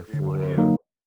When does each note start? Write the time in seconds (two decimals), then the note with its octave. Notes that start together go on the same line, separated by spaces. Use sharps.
0.13 D3
0.57 F#3 A#3 D#4